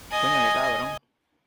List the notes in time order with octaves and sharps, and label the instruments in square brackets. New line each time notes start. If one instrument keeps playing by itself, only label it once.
[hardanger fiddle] D#5 G#5